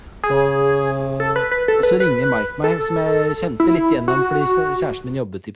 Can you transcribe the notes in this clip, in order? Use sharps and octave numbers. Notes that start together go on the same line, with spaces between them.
G#4
A4
B4
B4
A4
B4
B4
A4
E4
F#4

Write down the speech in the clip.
Og, og så ringer Mike meg, som jeg kjente litt gjennom fordi kjæresten min jobbet i